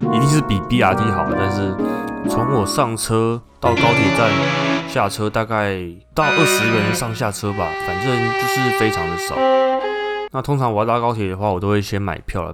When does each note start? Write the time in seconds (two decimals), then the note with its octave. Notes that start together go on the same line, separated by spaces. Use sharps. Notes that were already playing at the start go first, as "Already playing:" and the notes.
0.01 C3 D#3 A3 A#3 F4 F#4
0.74 G3
0.90 B2 B3 G4 A#4
1.27 B3 D#4 F4 D5
1.79 A#3 C#4 D#4 G#4
2.24 G#3 D4 E4 F#4
3.64 F#2 F4 B6
3.78 C#3 E3 C#4 D4
4.26 A#4 E5
4.43 D4 E4
6.21 G3 F#4 D#5 D#6 F#6
6.55 F3
7.50 G4
9.35 C4
9.81 G#4